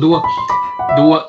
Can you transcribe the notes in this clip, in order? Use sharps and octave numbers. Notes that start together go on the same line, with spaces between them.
A5
B5
C6
B5 D6
F#5
E5